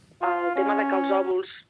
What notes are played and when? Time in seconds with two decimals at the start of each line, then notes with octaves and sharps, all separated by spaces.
0.22 F4
0.56 C#4